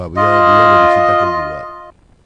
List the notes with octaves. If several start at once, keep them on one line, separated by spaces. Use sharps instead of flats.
F4 D#5